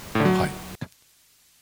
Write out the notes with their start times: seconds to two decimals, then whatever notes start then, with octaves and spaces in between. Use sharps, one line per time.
0.15 A2
0.20 D3
0.25 F#3